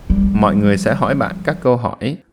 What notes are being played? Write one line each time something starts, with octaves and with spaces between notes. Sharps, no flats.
F3 G3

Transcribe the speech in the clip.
Mọi người sẽ hỏi bạn các câu hỏi,